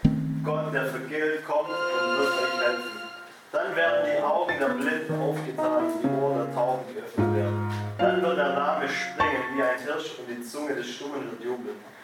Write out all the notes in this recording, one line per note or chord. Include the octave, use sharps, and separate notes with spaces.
D#3 A3 C4 C#4
F4 C5 F6
D5
A#2 D5
A5
G#3 A3 C#4
A6
B3
D#3
D#4
E4
C#3
G#2 F4
F#3 F4 F5
A5 C#6 A6